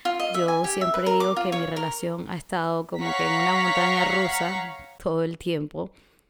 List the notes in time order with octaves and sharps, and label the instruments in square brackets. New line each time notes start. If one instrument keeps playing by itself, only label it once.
[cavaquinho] F4
D#5
E5
G#5
G4
E5
B4
A#4
D6
F4
C#5
A#4
[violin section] C#5 F5 F#5 A#5 C#6 B6